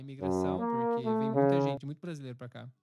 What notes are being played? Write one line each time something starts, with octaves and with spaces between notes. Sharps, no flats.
F#2
A#3
A3
C#3